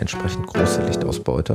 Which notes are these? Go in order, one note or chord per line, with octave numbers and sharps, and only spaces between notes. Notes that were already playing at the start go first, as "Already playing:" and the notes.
F#3 F#4
G#2 F3 A3 B3 G#4 D5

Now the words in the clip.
entsprechend große Lichtausbeute.